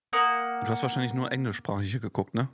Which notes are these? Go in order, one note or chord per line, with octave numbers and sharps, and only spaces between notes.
A#3 F#5 D#6